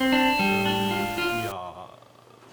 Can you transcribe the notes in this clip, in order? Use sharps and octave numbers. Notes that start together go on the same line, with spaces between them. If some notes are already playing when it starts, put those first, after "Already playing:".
Already playing: C4
D4
G3
D4
F4
F4